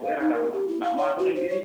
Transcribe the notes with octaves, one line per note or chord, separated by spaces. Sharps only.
F5
D#4
A#4
G4
E4
F5
C#5
F#4
C5
C#5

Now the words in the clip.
era karuan. Nak mau aku ning diri